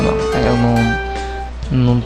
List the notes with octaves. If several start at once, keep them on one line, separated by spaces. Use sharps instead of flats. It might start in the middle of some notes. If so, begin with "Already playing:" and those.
Already playing: A3 D#5
G4 F5
G4 G5